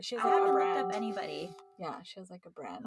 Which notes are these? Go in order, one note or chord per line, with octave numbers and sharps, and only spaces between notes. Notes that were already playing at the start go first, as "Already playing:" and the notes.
G4 F#5 G5 D6 E6